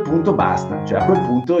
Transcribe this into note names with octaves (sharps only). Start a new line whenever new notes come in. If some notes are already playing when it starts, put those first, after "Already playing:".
Already playing: G#4
F#2 D#3
F#2 C#3 G#5
G#2 D#3
F#2 C#3 F#5
G#5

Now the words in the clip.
punto basta, cioè a quel punto